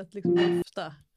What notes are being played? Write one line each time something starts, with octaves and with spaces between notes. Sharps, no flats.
F3